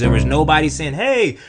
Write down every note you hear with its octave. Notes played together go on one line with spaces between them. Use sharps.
C2